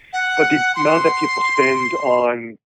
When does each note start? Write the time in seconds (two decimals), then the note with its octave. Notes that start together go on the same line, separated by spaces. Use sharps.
0.13 F#5
0.75 C6